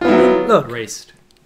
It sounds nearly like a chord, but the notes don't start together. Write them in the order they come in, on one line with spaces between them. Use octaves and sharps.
F4 B3 E4 F#3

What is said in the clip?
I mean, look, erased.